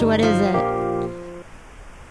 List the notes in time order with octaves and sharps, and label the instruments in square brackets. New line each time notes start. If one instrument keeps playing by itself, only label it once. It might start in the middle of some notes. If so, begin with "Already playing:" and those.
Already playing: [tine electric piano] G1 G2 G3 D#4
[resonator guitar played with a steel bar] F3
[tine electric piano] A#1 A#2 A#3 G4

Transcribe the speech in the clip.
What is it?